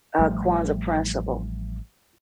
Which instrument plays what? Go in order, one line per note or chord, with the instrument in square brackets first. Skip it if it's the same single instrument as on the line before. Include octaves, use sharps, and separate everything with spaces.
[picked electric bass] A1 F3 G3 A3